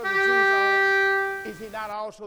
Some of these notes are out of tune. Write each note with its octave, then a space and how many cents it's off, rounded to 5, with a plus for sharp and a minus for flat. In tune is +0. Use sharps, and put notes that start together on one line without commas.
G4 -5